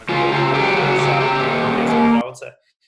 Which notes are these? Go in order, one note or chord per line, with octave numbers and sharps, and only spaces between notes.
C#3 F4
C#3 G4
F#3 G4
C#3 F#4
C#3 G4
C#3 G4
A#2
A#2
A#3